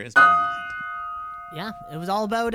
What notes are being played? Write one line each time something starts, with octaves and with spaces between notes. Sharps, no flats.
F5 D#6 F#6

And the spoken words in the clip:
is my mind? Yeah, it was all about